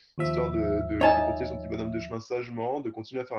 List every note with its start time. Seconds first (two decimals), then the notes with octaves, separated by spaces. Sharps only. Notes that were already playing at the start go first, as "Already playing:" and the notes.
0.18 D#2 F3 E5
1.01 D#4 C#5 G#5 A5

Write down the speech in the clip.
histoire de, de, de continuer son petit bonhomme de chemin sagement, de continuer à faire